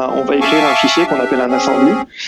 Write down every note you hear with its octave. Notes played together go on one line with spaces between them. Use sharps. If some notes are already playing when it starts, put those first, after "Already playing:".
C4
E5 F5 G#5 A5 C#6 D6
D4 G4 E5
C4 C#4 G#4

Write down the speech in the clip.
on va écrire un fichier qu'on appelle un assembly